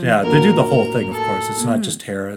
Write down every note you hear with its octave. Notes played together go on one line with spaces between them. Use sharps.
A2 F3 A#3 D4 F#4 A#4
A#4
A4